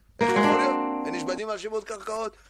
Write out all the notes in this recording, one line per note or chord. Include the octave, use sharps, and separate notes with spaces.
A#3
F#4
G#3
D4
C4